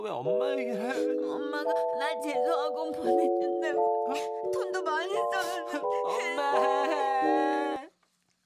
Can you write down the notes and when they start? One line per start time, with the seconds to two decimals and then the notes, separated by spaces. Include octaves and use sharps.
0.25 G4 B4 D#5
0.95 D#4 G#4 B4
1.65 B4 E5 A5
2.34 B4 D5 F#5
3.04 F4 A4 C#5 F#5
3.73 A4 D5 F5 A5
4.43 F#4 A#4 D5
5.13 A#4 D5 F5 G#5 C6
5.82 G#4 B4 D5 G5 B5
6.52 G4 B4 D#5 G5 C6
7.22 D#4 G4 A#4 D5 F#5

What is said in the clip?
왜 엄마 얘기를 해? 엄마가 나 재수학원 보내준다고 돈도 많이 썼는데. 엄마.